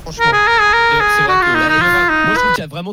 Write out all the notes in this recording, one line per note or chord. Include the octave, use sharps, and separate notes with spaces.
A#4
G#4
A#4
G#4
A#4
G#4
F#4
F4
D#4
D#4
F4
D#4
B4